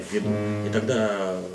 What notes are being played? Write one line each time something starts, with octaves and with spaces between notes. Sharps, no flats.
G#2